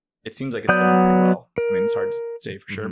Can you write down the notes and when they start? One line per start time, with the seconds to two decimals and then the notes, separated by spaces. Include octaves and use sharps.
0.69 F#3 B3 D5 D#6 G6
1.58 A#4